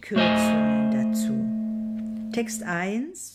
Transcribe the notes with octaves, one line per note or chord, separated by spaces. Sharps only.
A3 C5 D#5 G#5